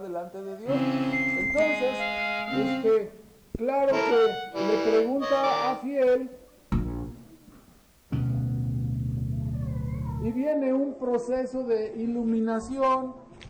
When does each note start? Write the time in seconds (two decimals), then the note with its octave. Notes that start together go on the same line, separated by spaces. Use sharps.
0.66 C#3 E3 C4
1.12 C7
1.57 G#3
1.99 F5
2.50 C#3 C4
3.93 E4 A4 A#4
4.11 F#5
4.54 E3 G3
5.22 C#5 D#5
5.43 D#3 D5
6.72 A#1
8.12 D1 B2 B3 C#4